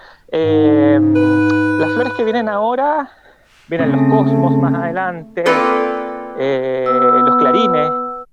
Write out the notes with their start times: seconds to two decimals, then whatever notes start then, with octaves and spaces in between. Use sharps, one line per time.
0.44 G#2
1.16 B4
3.79 C#3 A3 C4 D#6
5.46 A#3 C4 F4 A4 B4 D5
6.86 B3 E6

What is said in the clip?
Eh, las flores que vienen ahora, vienen los cosmos más adelante, eh, los clarines,